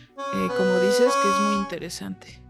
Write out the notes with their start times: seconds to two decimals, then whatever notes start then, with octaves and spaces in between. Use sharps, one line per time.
0.18 C#4
0.48 B3
1.06 C#4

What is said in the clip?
eh, como dices, que es muy interesante.